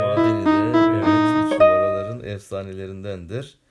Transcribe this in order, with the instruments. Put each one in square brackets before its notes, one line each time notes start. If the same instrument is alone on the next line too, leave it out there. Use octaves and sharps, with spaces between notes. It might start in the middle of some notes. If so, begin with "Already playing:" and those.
Already playing: [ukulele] D#5
[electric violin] E4
D#4
E4
D#4
[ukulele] C#5
D#5